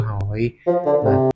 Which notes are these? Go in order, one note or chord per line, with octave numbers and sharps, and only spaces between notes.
F3
D3
C3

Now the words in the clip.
hội mà